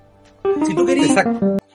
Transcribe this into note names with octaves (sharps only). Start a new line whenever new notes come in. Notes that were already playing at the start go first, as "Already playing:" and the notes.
G4
D4
D#4
F4
F4
D#4
C4
A#3
G3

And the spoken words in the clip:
Si tú Exacto.